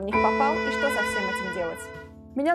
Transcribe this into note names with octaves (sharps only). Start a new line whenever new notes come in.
A3 B4 B5 D7